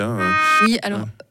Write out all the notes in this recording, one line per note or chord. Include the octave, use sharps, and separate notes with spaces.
D#4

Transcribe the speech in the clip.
hein. Oui, alors.